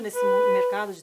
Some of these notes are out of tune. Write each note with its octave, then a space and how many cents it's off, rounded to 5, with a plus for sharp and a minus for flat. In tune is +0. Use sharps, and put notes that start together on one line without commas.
B4 +5